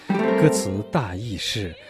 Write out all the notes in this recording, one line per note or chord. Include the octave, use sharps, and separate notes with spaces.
G3 A3 C4 G4 A#4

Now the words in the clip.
歌词大意是